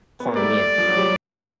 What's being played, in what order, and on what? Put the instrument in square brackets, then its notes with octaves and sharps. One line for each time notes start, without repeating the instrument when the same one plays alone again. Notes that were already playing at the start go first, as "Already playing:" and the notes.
[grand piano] B3
A#3
[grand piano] G3 A3 [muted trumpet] D5
[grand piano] F3
F#3
G3